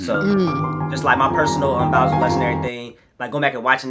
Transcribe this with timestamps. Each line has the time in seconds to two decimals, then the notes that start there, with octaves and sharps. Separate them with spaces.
0.14 D#3 F6
0.30 D#3 D6
0.46 D#3 D6
0.63 D#3 C6
0.80 D#3 G#5
0.96 F2
1.13 D#3 A#5
1.24 G#5
1.30 F2 A#5
1.46 G3 A#5
1.62 F2
1.79 D#3 G5
1.95 G3 F5
2.12 D#3 G#5
2.21 A#5
2.29 F2 G#5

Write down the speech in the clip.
So Mm. Just like my personal um bowels of lust and everything, like going back and watching